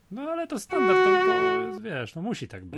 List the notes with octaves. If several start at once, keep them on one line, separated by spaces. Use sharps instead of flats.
F#4